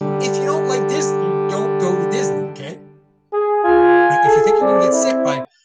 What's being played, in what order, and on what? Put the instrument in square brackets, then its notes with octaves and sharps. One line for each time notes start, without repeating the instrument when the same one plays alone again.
[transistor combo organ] D3 G3
[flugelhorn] G#4
[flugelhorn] F4 [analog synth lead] G#5
[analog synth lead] G#4 [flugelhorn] A4
[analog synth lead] C4 [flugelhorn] D5
[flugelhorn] E4